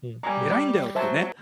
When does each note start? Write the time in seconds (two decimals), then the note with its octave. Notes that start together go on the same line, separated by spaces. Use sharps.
0.23 G3 G#5 A#5
0.95 F#3 C5 E5 A5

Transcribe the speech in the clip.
うん。偉いんだよっていうね。